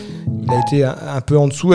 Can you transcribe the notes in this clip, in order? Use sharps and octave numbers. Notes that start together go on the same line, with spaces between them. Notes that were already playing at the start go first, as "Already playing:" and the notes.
Already playing: G#3
E3
A2
A2 A5
G#5